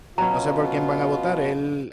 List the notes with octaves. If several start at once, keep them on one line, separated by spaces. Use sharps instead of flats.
B2 F#3 C#4 F4 A#5